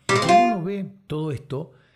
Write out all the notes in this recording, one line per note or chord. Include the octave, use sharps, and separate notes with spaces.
G3
G#3
C4
F4